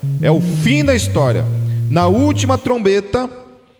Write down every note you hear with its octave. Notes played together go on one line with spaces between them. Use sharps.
C#3
D#3
F3
D#3
C#3
F2
G2
C3
A#2
G2
G2
G#2
G2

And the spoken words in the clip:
É o fim da história. Na última trombeta,